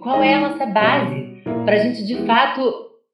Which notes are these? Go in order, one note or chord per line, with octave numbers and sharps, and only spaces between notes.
E3 G#3 D#4 G#4 D#5
B2 G3 C#4
A#2 A#3 E4
E3 G#3 B3 E4 G4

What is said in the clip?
qual é a nossa base para a gente de fato